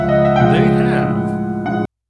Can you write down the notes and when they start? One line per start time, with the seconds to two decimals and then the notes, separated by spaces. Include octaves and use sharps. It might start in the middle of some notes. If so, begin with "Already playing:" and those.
Already playing: C#2 C#3 F3 G#3 E5 F#5
0.08 D#5
0.25 E5
0.36 G5
0.40 C#2 C#3 F3 G#3 F#5
1.03 A2 F3 G#3
1.66 A2 F3 G#3 F#5